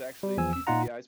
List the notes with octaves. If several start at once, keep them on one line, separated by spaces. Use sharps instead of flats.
G3
E2 F3 G#5 E6
E6
A#2 D#4 F4 F#5 A#5